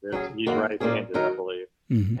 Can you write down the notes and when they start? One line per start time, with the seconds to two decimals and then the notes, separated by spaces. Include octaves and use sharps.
0.12 F#3 C#4 G#4
0.47 F#2 D#3 A#3 F#4 A#4
0.80 A#2 A#3 C#4 G#4
1.14 D#3 F#3 D#4 F#4 A#4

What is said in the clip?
It's, he's right-handed, I believe Mhm.